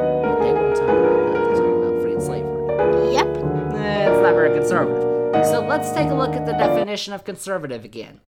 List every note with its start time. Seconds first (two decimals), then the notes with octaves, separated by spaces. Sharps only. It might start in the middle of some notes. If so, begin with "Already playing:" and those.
Already playing: D#2 D#3 F#3 B3 D4 B4 D#5 F#5
0.23 D2 D3 G#3 D4 A#4
0.40 G#4
0.56 G#4
0.72 A#4
0.88 G#2 F3 A#3 D4 G#4 B4
1.04 A#4
1.19 A#4
1.35 A#4
1.51 F#2 F3 B3 D4 A#4
2.15 D2 D3 F#3 A#3
2.69 D5
2.79 D2 D3 F3 G#4 B4
3.42 D#2 D3 F#3
3.96 D#5
4.06 A#2 F#3 D4 A#4 D5
4.69 B2 F#3 A#3 D4
5.33 G#2 D#3 A#3 D4 D#5 F#5
5.97 D#2 D#3 A#3 D4
6.52 F#5
6.61 D3 F3 B3 D5 F5